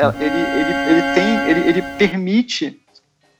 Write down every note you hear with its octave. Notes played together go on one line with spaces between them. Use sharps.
C#4 F5 G6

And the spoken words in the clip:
Ela, ele, ele, ele tem, ele, ele permite